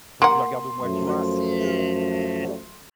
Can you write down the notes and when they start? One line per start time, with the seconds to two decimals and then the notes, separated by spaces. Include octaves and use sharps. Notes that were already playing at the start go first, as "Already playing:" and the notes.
0.22 A#3 F#5 C6
0.82 F#2 F3 A3